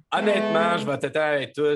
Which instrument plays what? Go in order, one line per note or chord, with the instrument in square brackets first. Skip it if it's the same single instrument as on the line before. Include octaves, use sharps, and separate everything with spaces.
[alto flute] G#3 [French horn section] A3 B3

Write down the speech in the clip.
Honnêtement, je vais t'être avec toi.